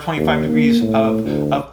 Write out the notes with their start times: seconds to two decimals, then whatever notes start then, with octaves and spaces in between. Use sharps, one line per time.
0.17 D#2
0.49 A#3
0.82 A2
1.24 D2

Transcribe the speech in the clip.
25 degrees of, of